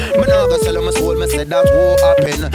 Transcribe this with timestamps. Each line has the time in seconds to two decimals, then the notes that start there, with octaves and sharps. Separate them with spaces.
0.11 C#5
0.26 C#5
0.42 B4
0.57 A4
1.52 C#5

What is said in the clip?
Me nah go sell my soul, me said that won't happen.